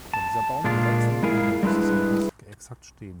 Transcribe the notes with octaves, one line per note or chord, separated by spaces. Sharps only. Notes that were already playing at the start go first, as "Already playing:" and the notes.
A5
A#2 G#3 D4 F4
G#3 E4 G#4 A#4 F5
G3 G#3 D4 E4 B4